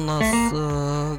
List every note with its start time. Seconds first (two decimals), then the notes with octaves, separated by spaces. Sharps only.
0.21 A3
0.33 A#3